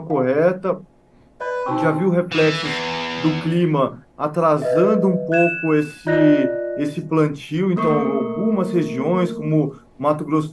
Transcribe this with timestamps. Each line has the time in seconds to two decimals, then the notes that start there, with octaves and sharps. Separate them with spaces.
0.10 F5
1.40 B4 D5 D#5
1.66 C4 D#4 F#4 C#6
2.32 E3
2.64 E2
4.62 B4 D#5 E5
5.32 F#6 G#6 E7
6.07 F4 D5 D#5 F#6 A#6
7.76 A3 A#3 A#4 C#6